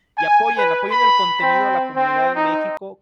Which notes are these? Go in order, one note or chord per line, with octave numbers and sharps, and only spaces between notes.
G#5
B4
B5
C4
C4
D#4